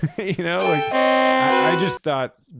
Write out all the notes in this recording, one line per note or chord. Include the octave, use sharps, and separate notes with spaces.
A4 G5
C4 C#5 D#5
F#4 B4